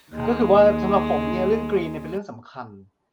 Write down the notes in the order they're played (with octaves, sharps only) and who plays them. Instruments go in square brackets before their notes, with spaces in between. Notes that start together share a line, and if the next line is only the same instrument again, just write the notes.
[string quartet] D#2 G#3